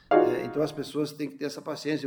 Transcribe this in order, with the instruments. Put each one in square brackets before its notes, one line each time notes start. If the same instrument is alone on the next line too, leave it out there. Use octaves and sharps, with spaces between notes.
[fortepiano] D#4 F4 F#4 G#4 D5 F5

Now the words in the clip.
é, então as pessoas têm que ter essa paciência.